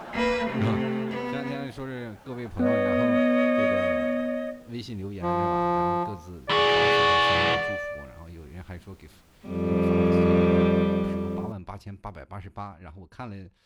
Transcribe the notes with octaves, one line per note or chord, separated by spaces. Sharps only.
A#3 B4
C3 A3
B3
B3 C#5 D#5
F3
E3 F#4 G#4 D5
F2 G3